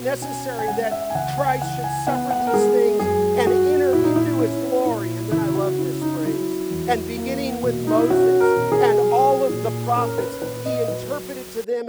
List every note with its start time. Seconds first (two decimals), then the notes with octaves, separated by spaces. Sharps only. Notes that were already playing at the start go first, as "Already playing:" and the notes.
Already playing: B2
0.21 C#4 G#5
0.59 G#5
0.68 G#3 F#5
0.92 E5
1.10 G#5
1.15 C#2 F#5
1.38 G#5
1.61 E3 F#5
1.84 G#5
2.07 B3 F#5
2.30 F#5
2.47 A#4
2.54 G#3 G#4
2.99 F#2 G#4
3.46 F#3 F#4
3.93 A#2 E4
4.04 D#4
4.16 E4
4.39 C#4 E4
4.85 A#2 E4
5.31 C#3 E4
5.55 F#4
5.78 C#4 E4
6.01 D#4
6.17 D#4
6.24 F#3 E4
6.71 E2
7.17 A#3
7.63 B2
7.87 D#4
7.98 E4
8.10 C#4 F#4
8.40 A#4
8.56 B2
8.72 G#4
9.02 F#3
9.49 A#2
9.96 C#4 A#4
10.08 A#4
10.18 B4
10.42 A#2 B4
10.65 D#5
10.88 F#3 B4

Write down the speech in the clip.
necessary that Christ should suffer these things and enter into his glory. And then I love this phrase. And beginning with Moses and all of the prophets, he interpreted to them